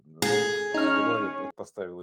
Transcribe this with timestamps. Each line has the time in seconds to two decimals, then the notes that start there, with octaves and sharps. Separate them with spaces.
0.22 G#4
0.74 C#4 D#4 F6